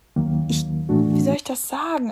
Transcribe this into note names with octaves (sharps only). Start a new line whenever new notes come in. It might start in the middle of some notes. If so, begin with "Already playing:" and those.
D#2 D#3 F#3 A#3
A2 E3 A3 D4 F#4